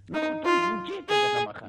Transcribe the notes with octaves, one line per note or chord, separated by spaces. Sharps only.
D#4
F4
G#4